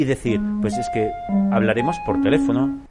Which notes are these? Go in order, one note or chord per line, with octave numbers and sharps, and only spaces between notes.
G#3
F5
G3
G#5
C#4